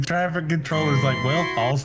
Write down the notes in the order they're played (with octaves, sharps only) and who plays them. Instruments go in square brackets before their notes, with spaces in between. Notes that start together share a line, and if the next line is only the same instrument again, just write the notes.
[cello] G#2 E3 [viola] C6
[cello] E4 F#4